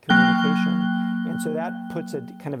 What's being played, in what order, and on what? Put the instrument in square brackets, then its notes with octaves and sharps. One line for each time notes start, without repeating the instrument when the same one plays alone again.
[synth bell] F#3 A#3 G5 F#6 G7